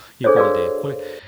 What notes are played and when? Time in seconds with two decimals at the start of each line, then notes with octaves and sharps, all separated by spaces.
0.24 D4 G#4 A4 C5 C#5
0.36 F#4 G#4 A#4 B4 D5 F5